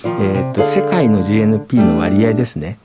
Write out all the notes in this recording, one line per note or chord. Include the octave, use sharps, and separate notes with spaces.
D#3 F3 F4 D5
C3
D3 G#4 A4 D5 D#5 F5
G3 A3 D4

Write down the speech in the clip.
えっと、世界の GNP の割合ですね。